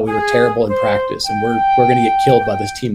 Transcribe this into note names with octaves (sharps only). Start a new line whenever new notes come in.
G#4
C5
G5
G5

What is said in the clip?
we were terrible in practice, and we're we're going to get killed by this team